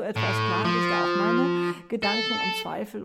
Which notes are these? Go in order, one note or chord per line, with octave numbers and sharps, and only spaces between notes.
A2
F3
A4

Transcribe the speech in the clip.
etwas. Klar hatte ich da auch meine Gedanken und Zweifel